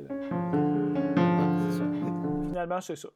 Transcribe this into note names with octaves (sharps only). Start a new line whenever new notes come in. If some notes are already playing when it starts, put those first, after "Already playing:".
C#4
F3
D3
G#3
C#4
F3
D3
G#3
D4
F3
D3